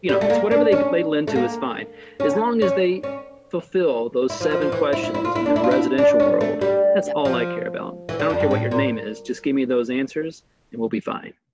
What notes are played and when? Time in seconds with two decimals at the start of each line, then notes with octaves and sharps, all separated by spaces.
0.09 G3
0.21 A3
0.30 A#3
0.51 D4
0.72 C#4
1.27 A3
1.36 A#3
2.20 C#4
2.62 C#4
3.03 C#4
4.30 E4
4.41 F3
4.51 F3
4.61 F3
4.72 E3
4.93 E4
5.03 E4
5.14 E4
5.25 F4
5.35 E4
5.46 D4
5.56 E4
5.64 F4
5.71 E4
5.98 D4
6.20 C#4
6.41 A3
6.61 G3
7.25 F3
8.09 E3
8.19 D3
8.30 F2
8.40 G2
8.51 A2
8.71 A#2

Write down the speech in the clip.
You know, it's whatever they they lend to is fine as Yeah. long as they fulfill those seven questions in the residential world. That's Yeah. all I care about. I don't care what your name is. Just give me those answers, and we'll be fine.